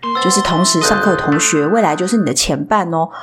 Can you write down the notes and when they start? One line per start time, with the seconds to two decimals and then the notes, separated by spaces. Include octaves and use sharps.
0.04 A#3 C6
0.15 B3 C5 E6 A6
0.46 F3 E5
0.81 G1 C#2 A4 D#5 D#6 F#6 G6
1.32 A3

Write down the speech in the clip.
就是同时上课的同学，未来就是你的前伴哦。